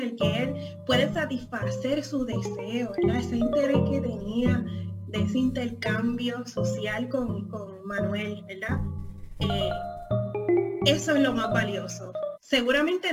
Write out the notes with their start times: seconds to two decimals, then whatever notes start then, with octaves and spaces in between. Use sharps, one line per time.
0.20 G2 D3 F3 G#3 D5
0.91 G2 D3 F3 G#3 D#5
1.62 A#2 G3 C5
2.32 A#2 G3 A#4
2.45 G#4
2.59 A#4
2.98 F4
3.03 F2 C3 F3 G#3 G4
3.41 D#5
3.53 D5
3.63 C5
3.74 F2 C3 F3 G#3 A#4
4.46 G2 F3 G#3
5.16 G2 F3 G#3
5.86 A#2 F3 G#3 A#4
6.57 A#2 F3 G#3 C5
7.28 G#2 F3 G#3
7.98 G#2 F3 G#3 D#5
8.69 F2 D3 G3
9.40 F2 D3 G3
9.50 F5
9.61 D#5
9.71 F5
10.11 A#2 G3 D#5
10.35 G#4
10.49 F4
10.57 G4
10.82 A#2 G3 G4
11.11 D5
11.16 D#5
11.44 F5
11.51 A#2 F3 G#3 D#5
12.15 D#5
12.23 D5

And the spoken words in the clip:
el que él puede satisfacer su deseo, ¿verdad? Ese interés que tenía de ese intercambio social con, Manuel, ¿verdad? Eh, eso es lo más valioso. Seguramente